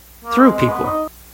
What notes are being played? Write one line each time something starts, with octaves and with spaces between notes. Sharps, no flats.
A#3
G#3
G#3
B3
D#4